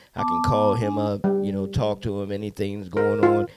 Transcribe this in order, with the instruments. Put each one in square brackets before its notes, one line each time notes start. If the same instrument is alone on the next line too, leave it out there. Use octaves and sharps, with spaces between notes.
[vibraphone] B3 A5 D6
D4 G#5
[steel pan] G3
A#4
F4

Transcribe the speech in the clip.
I can call him up, you know, talk to him, anything's going on.